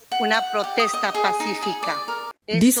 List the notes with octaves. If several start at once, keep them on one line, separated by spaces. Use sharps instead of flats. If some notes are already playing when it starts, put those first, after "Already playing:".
F#5
F#5
G4
D#6
D#5
G#4
D#4
G#4
D5
A#4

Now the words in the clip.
una protesta pacífica. Dies